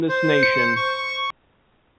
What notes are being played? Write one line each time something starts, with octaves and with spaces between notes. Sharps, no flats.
C5
C#7
C#6